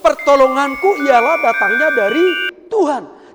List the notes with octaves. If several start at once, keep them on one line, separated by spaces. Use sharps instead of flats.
C7
D6
C#7
F#6
D7
G6
F#6
F#7
F7